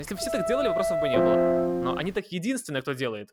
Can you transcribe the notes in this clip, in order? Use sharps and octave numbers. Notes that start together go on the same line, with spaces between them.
E5
F3 C4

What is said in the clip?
Если бы все так делали, вопросов бы не было. Но они так единственные, кто делает.